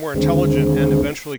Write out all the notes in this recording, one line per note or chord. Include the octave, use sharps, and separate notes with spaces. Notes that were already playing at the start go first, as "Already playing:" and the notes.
D#2 D3 G#3 C4